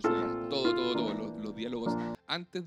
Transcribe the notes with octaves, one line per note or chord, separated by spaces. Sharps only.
A#2 A3 C4 F4 A4
F4
E3 A#3 D4
A#2 F3 A#3 D4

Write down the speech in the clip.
O sea, supuesto. todo, todo, todo. Los, los diálogos antes